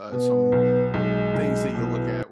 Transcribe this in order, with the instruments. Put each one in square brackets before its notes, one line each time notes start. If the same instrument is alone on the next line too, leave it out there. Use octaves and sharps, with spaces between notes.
[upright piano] B2 [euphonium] B3
[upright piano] B1
[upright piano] B1 [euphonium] G#3
[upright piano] B1
[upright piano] B2 [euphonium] E3